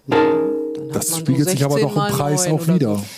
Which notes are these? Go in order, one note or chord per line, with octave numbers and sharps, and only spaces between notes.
C#4 D#4 G#4 A#4 A5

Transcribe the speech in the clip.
Hm. Dann das spiegelt so sich aber doch im Preis auch wieder.